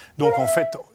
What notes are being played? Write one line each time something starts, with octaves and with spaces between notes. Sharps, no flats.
A#4
F5
E5